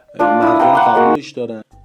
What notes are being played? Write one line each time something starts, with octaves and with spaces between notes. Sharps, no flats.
D4 F4 D5
E4 D#6
B4 F5 G5 A#5
F#5 C6 D6
G#3 A#3 F#4